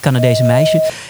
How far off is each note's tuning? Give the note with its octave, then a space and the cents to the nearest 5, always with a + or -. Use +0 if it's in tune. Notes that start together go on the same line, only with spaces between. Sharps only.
D#5 +25